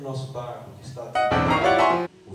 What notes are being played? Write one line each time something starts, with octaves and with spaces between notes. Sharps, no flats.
D#5 F#5
B1 E2 A2 C4 D4
G#1 D#3 A#5 C#6 C7
E4 F4 G4 C#5 D5 F#5
E5 F#5 G#5 A#5 C6 C#6
F3